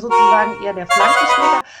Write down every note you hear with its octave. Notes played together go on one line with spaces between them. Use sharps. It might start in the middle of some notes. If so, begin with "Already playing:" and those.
F#4 A#4
C#5 F5
B4 D#5
C#5 F5
D#5 F#5
B4 D#5
D#4 F#4